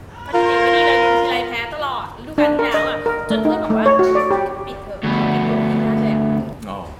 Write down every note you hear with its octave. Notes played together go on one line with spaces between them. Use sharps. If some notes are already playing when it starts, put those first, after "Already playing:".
F4 A#4
D4
A#4
D#5
A#4
A3
D#4
A3
C#5
F#4
D5
G4
D2 B3